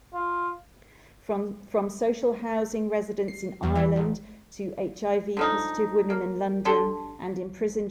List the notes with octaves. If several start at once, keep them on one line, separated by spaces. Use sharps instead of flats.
F4
C7
E2
E3
A1
D3 F3 D#4
A#3
D3 G4 A4 C6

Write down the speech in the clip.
From, from social housing residents in Ireland to HIV positive women in London and imprisoned